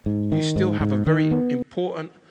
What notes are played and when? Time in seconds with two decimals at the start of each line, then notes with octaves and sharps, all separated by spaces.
0.06 G#2
0.32 D#3
0.56 G#2
0.81 G#2
1.07 D#3
1.31 B3